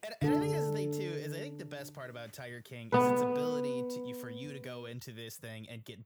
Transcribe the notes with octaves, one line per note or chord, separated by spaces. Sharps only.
D3 A4
B3 B4